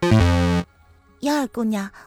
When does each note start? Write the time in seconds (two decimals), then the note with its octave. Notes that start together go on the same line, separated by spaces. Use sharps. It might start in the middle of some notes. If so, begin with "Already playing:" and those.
0.03 F3
0.11 A2
0.20 F2